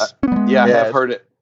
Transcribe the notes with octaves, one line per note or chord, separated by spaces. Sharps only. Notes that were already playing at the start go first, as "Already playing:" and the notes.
G3 G#3 B3 C#4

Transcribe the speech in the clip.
I- Yeah, I Yeah, have heard it,